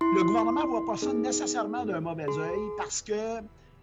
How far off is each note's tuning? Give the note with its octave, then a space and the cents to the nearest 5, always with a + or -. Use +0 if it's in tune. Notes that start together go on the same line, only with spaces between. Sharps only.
E4 +0 C6 +0
B3 +0 D#4 +20 G#4 +0
G#4 +25 C6 -30